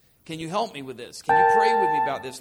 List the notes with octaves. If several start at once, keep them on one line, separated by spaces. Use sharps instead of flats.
A#4 G5 A5